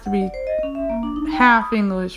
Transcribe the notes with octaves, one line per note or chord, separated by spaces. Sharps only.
F#5
D5
C5
D#5
C#4
E5
A#3
D4
D#4
G5
B5
D#6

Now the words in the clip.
to be half English